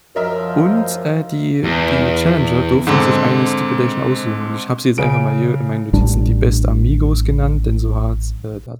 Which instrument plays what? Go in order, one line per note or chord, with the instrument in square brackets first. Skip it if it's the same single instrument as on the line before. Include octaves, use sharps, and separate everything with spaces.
[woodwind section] F#2 [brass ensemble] F3 [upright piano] A#4 D#5 E5
[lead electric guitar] E2
[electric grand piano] G#2 D3 G#3 C4
[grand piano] C#3 D7
[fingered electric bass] A1 A2 G3 D4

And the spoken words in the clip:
und, äh, die die Challenger durften sich eine Stipulation aussuchen und ich habe sie jetzt einfach mal hier in meinen Notizen die Best Amigos genannt, denn so hat äh, da